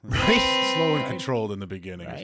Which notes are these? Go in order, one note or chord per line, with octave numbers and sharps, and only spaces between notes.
C4 B4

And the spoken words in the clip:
right? Slow and Right. controlled in the beginning Right.